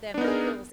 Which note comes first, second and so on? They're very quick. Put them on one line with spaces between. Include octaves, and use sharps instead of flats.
D4 B3 D#4 A#4 G#4